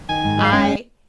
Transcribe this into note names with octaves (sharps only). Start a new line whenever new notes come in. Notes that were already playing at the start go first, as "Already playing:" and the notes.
D#3 G#5
G#2
G#3
F5
C#4 G5
G#5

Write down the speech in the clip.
I